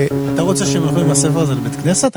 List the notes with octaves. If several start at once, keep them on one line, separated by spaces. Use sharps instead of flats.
C#3
C#3
C#3
C#3
D3
C#3